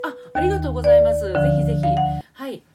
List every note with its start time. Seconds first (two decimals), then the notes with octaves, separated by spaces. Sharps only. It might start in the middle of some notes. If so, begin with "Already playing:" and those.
Already playing: B4
0.35 D#2 D#3
0.84 D5
1.35 D2 D3 F3
1.83 F5
1.97 F#5